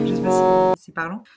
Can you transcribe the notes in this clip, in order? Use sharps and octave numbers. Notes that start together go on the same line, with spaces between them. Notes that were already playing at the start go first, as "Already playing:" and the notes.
Already playing: C#3 A#3 D#4
F#3